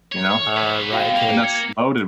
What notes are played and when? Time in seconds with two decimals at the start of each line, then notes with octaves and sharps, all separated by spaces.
0.12 C#5
0.57 B4 C#5
0.92 B2 D#4 F#4 F5 G5
1.16 A#3
1.43 G#6 C#7